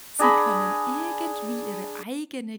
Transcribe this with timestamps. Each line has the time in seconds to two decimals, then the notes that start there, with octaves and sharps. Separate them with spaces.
0.19 D4 G#4 A#5 B5